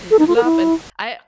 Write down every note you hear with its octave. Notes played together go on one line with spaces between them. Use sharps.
A4
D#4
F4
A#4
E4